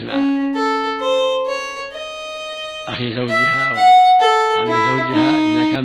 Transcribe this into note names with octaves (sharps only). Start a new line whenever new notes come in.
C#4
A4
C5
C#5
D#5
E5
F#5
A4
E4
D#4